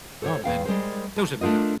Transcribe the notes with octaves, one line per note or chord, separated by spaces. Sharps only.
A4 C5 C#5
E2 F5 G5
G3 G#3 A#4 C5
A4
A3 D4 F4 A#4 D#5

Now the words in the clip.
amen. tõuseme ja